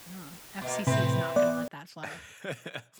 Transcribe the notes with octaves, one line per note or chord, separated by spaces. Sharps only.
B2 A#3
A2 C3 E3 C4 B4
B3 D5